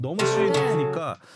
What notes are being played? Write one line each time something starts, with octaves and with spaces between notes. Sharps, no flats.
C3 G3 A3 A4
C#3 F#3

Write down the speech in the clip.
너무 수위 네. 높으니까